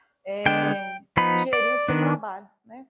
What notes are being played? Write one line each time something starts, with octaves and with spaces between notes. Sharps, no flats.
D3 G#3 B3 D4 G5
F3 B3 D#4 B5
D5
D#3 B3 D4